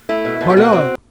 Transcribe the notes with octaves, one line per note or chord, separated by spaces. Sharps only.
A3 E4
B2
B2
G4
B2 F#4
C4